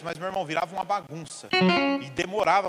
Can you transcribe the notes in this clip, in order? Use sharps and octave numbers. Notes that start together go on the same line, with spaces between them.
F#4
F#3
F4
C#4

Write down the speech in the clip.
mas meu irmão virava uma bagunça e demorava